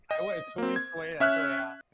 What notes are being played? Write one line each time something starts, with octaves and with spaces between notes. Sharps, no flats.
D#5
A#3 C4
G#6
C#4 E5 F6 F#6